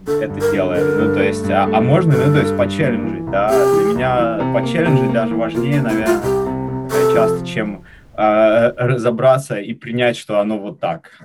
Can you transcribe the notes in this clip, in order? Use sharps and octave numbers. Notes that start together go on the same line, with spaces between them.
D3 A4
G2
A#4
D3
D3 A#4
G2
A3
G2
A3
A3
G2 A4
G2
G2
A#3
E3
C2
C3 G4
E3
C2
E3
C3
A#3
C3 G4
A#3
E3
A#3 F4
D4
C3
E4
C2
F4
C2 G4
C3
C3
C3 A4
F3